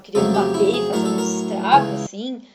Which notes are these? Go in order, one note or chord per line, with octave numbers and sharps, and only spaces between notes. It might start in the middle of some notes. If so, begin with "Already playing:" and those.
F2 C#3 F#3 A3 A4
G4
E4
G#4
A2 F#3 A3 A#4
A4
A#4
C#2 C#3 E3